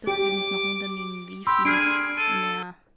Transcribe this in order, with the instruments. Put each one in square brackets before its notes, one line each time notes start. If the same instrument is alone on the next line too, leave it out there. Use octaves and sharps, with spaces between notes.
[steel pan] G4 [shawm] D6
[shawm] G4 [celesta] B5 C6 E6
[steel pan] D4 [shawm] G#4 [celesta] F6 C7 D7
[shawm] A4 [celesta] D#7